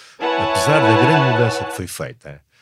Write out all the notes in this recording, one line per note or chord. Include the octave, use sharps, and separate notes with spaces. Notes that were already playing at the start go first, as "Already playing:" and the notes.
E4 B4 C#5 F#5 G#5 A5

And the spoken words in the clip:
apesar da grande mudança que foi feita